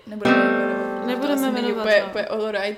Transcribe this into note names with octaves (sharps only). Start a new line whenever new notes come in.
G3 A3 B3 C4 D#5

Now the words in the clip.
nebudeme je jmenovat, protože Nebudeme to jmenovat, úplně, no. úplně all right,